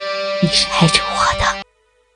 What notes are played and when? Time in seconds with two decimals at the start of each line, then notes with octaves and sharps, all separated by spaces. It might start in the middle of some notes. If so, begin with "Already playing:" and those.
Already playing: G3 D5
0.61 D5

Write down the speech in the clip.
你是爱着我的。